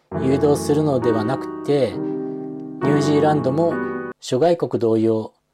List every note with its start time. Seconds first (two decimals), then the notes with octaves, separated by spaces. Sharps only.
0.11 F#2 E3 A3
1.02 G3 D#4 F#4
1.92 C3 D#3 G3
2.81 G2 E3 A3 D#4 F#4
3.70 G3 B3 F#4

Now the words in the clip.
誘導するのではなくて、ニュージーランドも諸外国同様、